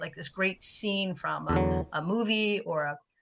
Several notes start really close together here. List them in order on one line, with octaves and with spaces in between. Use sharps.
E2 D3 F#3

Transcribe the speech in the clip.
Like this great scene from a, a movie or a,